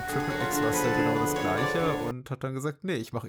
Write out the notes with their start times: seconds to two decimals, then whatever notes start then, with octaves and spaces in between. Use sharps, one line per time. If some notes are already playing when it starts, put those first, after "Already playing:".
Already playing: F#4
0.08 D3 G#4
0.20 G#4
0.30 F#3 C#4 F#4
0.40 F4
0.52 D3 F#4
0.62 G#4
0.72 F3 B3 B4
0.84 A4
0.93 D3 G#4
1.15 F3 B3
1.36 D3 C#5
1.57 G#3 C#4 D5
1.79 D3 C#5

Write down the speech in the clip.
Triple X war es ja genau das gleiche und hat dann gesagt, nee, ich mache